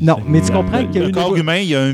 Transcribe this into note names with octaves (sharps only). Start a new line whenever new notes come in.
F#2